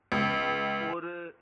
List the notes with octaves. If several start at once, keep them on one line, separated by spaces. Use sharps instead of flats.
C#2